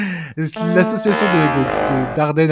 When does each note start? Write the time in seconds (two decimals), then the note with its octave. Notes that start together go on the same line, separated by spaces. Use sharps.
0.57 A3
1.07 D#2
1.64 G#1